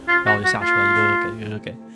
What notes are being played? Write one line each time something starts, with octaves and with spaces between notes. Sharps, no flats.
F4
F#4
F#4
F4